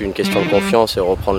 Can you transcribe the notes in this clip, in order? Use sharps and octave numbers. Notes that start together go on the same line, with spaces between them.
G3
D#4
F3
D#4
G3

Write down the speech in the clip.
une question de confiance et reprendre